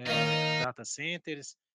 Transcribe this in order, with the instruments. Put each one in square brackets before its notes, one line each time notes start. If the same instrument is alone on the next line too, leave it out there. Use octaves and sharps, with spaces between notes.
[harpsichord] D#3 A#3 C#4 [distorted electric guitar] D#4